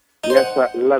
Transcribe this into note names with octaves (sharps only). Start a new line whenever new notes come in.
D#4
C5
F#5